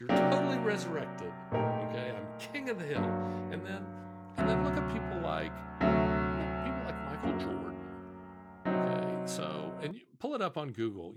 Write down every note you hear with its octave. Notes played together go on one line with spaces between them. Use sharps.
C3 F#3 A#3 D4 G4
A#2 A3 D#4 G4 A#4
G2 F#3 A#3
D2 C3 F#3
D2 C3 F#3 A3
F#2 F#3 A#3
C3 F#3 C4 D#4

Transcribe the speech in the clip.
You're totally resurrected. Okay. I'm king of the hill. And then, and then look at people like, people like Michael Jordan. Okay. So, and you pull it up on Google.